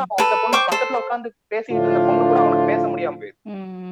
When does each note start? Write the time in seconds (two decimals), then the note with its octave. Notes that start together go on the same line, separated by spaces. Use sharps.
0.18 A4 B4
0.53 C5 G5 C#6 D6
0.72 A4 C5
1.71 A2 D3 F3 D4 F4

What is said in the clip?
அவன் அந்த பொண்ணு பக்கத்துல உட்காந்து பேசிக்கிட்டு இருந்த பொண்ணு கூட அவனுக்கு பேச முடியாம ம்.